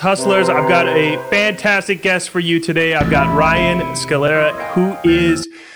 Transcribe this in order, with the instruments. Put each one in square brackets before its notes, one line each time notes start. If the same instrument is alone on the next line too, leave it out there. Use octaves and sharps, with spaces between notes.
[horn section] C3 [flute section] B4 C5 A#5
[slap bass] A1 F2
[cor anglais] E4
[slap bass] C3
[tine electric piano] E4 C#5 D#5 C6 E6
A#4 C#5 D#5 F5 G5 G#5
D#2 F3 F6 G6 A6
E6